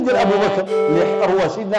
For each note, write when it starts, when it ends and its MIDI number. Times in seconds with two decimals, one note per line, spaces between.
0.10 0.63 55
0.68 1.38 55
0.68 1.23 69